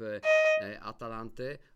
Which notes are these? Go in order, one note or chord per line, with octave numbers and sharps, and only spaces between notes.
D#5